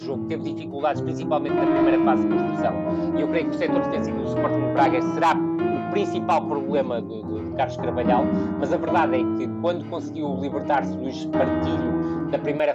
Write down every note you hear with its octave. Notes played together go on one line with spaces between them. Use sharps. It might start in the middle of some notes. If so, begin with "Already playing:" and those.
Already playing: B2 E3
A2
E3
E3
C3
E3
D#3 F4
E4
D#4
D#3 E4
G#2
D#3 F4
F2 D#4
F2 E4
F2 D#4
D3 D4
D3 C#4
E2 A3
B2
D#4
B2
E3 E4
E3
E3
A2 F4
E3
F4
A2
E3
G2
G2
E2
B2
E2
G2 D#4
G2
E3
A2 E4
A2
A2
D3
D3
F#2
D#3 D#4
F#2
D#3
E2 D#4
E2
E3
D3
D3 D#4